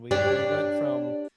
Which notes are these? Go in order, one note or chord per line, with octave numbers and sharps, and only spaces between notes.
D4 G4 C#5